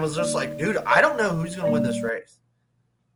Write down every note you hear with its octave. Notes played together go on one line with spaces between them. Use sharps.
D3 G3 A#3 D#4 D5
D5
A#2 G3 A#3 D5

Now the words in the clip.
was just like, dude, I don't know who's going to win this race.